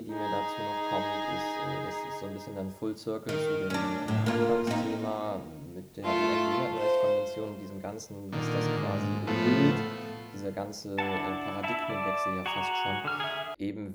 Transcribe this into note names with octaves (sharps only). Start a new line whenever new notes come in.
D#4 G#4
D#3
C#4 D4
A2
A#3 F4
C4 D#4
A3 F4
C5
A#2 D3 D#3
G#2
A2 F3 A3 B3
D4 E4 F#5 A5
E4 E5 A5
D5
F#4 G#4 A#5
D3 F6
G#4 E5